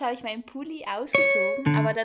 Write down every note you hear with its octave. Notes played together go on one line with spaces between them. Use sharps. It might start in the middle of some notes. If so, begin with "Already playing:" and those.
C#5
D3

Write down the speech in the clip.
habe ich meinen Pulli ausgezogen, aber da